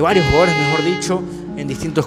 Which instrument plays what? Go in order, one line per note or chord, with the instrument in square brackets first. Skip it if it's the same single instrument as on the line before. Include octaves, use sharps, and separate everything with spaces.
[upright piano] D3 [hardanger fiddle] G#4
[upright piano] D3
F3
G#3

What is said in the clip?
varios jugadores, mejor dicho, en distintos